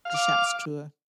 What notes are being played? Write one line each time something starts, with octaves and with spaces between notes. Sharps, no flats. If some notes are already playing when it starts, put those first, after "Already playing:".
F5 D6 F6